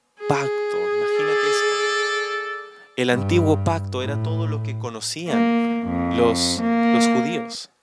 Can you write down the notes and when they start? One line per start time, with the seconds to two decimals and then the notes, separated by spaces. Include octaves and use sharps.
0.20 G#4
1.15 A4 D5
3.12 G2
4.00 A2
5.28 A#3
5.85 F2
6.60 A#3